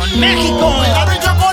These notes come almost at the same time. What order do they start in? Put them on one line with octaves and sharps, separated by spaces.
A#3 B4 F4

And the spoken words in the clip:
Con México. Y